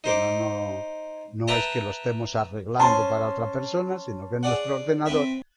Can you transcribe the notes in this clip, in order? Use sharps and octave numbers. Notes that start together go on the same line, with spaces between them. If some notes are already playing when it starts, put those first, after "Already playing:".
D#4 C5 D6
B4 E5 G5 A5 A#5
C#4 C5 G#5 A5 C6
G#4 D5 F#5
C4 B4 E5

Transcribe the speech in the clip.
que no, no, no es que lo estemos arreglando para otra persona, sino que es nuestro ordenador,